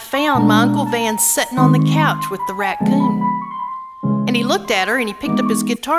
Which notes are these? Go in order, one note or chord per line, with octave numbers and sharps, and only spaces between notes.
C#6
A5
B2 G#3 B3 D4 A#5
A5
A#5
D#3 G#3 C4 D#4 C6
C#6
C6
C6
B5
G#5
D3 F3 G#3 B3 A5
B5
B5
C#6
C6
B5
C6
C#3 E3 G#3 C#4
C6
E3 G#3 B3 D#4 D6
D6
C#6